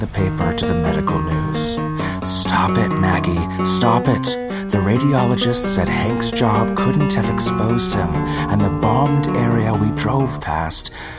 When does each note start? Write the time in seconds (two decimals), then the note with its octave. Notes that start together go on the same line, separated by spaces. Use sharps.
0.18 D#3
0.41 A#3
0.63 A#3
0.86 G3
1.08 D#3
1.31 D#3
1.55 A#3
1.77 D#3
1.99 F#2
2.22 F#2
2.45 F#2
2.68 F#3
2.91 D#3
3.13 F#2
3.36 F#2
3.59 F#3
3.82 B3
4.05 C3
4.27 B3
4.50 G3
4.73 G3
4.96 C3
5.18 G3
5.41 B3
5.64 G3
5.87 A#2
6.10 A#3
6.32 A#3
6.55 G3
6.78 G3
7.00 G3
7.23 A#2
7.46 F#3
7.69 F#3
7.92 D#2
8.14 D3
8.37 D#2
8.60 D3
8.83 A#3
9.06 D3
9.28 F#3
9.51 D2
9.74 D3
9.97 D2
10.20 D2